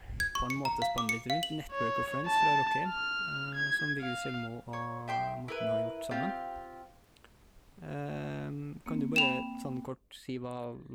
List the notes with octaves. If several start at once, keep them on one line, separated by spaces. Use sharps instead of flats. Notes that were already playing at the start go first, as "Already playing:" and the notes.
G#6
C#6
C#7
A#5
F5
D6
C#7
F5
F#7
C#5
A5
F6
G#6
F5
C#5
E5 G5 C6
E4 A#4 B4
C4 F4 G4 F5
A#3 C4
G5 B5 E7 F7